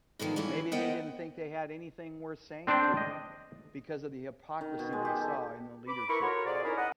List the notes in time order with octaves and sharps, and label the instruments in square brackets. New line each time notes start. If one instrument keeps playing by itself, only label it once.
[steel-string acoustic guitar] B2 D3 D#3 F3 B3
E3 B3 C#4 E4
B3 A#4 C5 D#5 F#5 G5
[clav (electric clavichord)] C4 D4 C5 D5 G5
D#5
[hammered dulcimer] D#3
B2
G#3
G4
A4
[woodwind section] B5 D6
E4 A#4 B4 C#6
F#4 A4 A#4 C#5 A#5 C6
F2 A#2 G#4 D5
C#4 D#4 E4 A#4
D#5 F#5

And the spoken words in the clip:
Maybe they didn't think they had anything worth saying to them because of the hypocrisy they saw in the leadership.